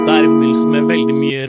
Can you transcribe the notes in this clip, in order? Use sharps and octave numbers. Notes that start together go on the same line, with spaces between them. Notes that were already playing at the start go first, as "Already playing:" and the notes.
Already playing: A#3 E4 G#4 B5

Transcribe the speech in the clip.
der i forbindelse med veldig mye